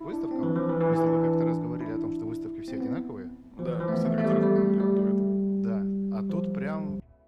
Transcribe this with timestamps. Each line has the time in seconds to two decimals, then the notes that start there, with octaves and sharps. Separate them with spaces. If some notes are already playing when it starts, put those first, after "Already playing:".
Already playing: E4
0.12 D4
0.31 C4
0.43 E3
0.56 F3
0.69 E3
0.81 E3
0.93 E3
1.06 D4
1.80 E4
2.68 C4
2.80 B3
3.59 F3
3.68 E3
3.80 F3
3.88 A3
3.93 B3
4.05 A3
4.18 A3
4.24 G3
4.30 A3
4.42 G3
4.56 A3
4.80 G3
6.30 F3